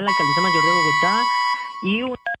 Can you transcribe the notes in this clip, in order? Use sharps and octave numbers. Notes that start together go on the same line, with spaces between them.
B5 C#6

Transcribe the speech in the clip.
la alcaldesa mayor de Bogotá, y una